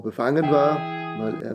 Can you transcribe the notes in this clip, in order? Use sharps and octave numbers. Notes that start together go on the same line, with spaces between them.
E3 E4 G#4 E5 G5